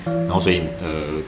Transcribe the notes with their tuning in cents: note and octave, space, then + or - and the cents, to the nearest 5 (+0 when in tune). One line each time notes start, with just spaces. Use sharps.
E3 +40 D5 -40 F5 -10